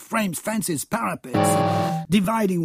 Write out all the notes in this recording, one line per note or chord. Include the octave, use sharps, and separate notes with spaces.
G#2 E3 F#3 C#5 D5 G5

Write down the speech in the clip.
frames, fences, parapets, uh, dividing